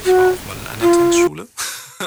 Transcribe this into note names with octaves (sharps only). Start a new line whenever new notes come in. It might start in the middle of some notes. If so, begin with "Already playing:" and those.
F#4
F4